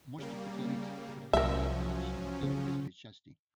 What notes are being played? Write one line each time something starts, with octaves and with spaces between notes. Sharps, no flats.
C#3 G3 A#3
C2 F3 F#3 C#4 A#4 E5
C#3